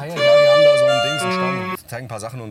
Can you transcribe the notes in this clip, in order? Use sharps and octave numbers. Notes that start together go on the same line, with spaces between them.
D5
F5
F#3